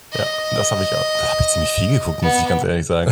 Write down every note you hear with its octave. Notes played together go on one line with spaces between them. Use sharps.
D#5
B3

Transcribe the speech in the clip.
Ja, das habe ich auch. Das habe ich ziemlich viel geguckt, muss ich ganz ehrlich sagen.